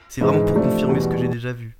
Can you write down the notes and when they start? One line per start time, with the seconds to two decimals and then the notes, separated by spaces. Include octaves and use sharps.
0.21 G#2 E3 G#3
0.54 C3 F3 A3 D4
0.87 E2 B2 G3